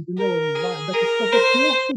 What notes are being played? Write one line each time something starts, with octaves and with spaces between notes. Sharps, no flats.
A#4
G#4
A#4
C5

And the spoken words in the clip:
entendeu? Vai, daqui a pouco vai ter curso